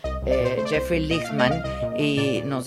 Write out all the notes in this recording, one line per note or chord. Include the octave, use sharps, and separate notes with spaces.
C2 D#5
C2
D5
A#2 C5
A3 C5
D5
C2 C5
C2
A#2 D#5
A3 F5
D#5
C2 F5
C2 D#5
A#2
A3
A#2 D5
A#2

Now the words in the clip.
eh, Jeffrey Lichtman, y nos